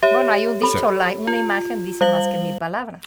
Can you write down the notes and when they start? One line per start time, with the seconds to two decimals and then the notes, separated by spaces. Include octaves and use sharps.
0.03 G4 C#5 E5
0.62 A4 B5
1.27 F4
2.01 G3 C5 F5 F#7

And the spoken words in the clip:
Bueno, hay un dicho, la, una imagen dice más que mil palabras.